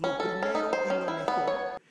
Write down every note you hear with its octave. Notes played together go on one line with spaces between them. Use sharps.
C#4
A4
C#4
D#4
C5
C#4
E4
B3
C#5